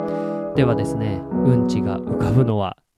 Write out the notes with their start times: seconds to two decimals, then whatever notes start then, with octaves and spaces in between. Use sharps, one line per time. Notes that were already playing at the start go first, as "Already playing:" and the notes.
Already playing: E3 G#3 D4 G#4
0.55 C#2 C#3 E3
1.31 E2 B2 F#3
2.06 E2 C#3 E3 G#3 D4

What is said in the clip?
ではですね、うんちが浮かぶのは